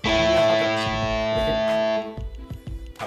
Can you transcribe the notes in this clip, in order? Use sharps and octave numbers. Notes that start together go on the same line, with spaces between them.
A3 E4